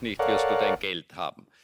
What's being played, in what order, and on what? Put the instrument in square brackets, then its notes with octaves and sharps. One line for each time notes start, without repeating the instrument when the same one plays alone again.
[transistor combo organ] A4 A#4 C#5 D5 F5 F#5